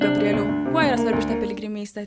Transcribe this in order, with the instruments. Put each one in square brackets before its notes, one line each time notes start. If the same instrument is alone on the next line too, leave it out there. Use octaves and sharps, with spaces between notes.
[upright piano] C3 [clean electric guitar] D4
[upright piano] C3
D2
D2
C3
D2
A#3
D2
A#3